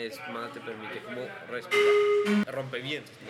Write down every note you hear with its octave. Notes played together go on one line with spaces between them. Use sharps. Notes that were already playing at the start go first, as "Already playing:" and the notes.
G#4
G#3